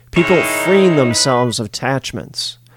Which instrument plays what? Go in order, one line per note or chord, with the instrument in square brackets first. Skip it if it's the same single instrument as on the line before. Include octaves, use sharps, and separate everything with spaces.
[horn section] D#3 G#3 A#4 [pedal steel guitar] D#4 E4 C#5
[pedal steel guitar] B4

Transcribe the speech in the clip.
People freeing themselves of attachments